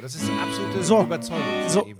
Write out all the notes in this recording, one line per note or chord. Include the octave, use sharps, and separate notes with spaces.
A2 C#4 E4 B4 F#6
A#2
G3 C4 D4 F#4 D#5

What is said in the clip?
Das ist absolute So. Überzeugung von so, ihm.